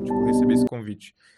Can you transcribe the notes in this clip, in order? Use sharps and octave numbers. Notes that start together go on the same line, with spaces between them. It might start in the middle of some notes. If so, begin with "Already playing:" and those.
Already playing: C2 B2 G3 C4
D4 A5
B2
D4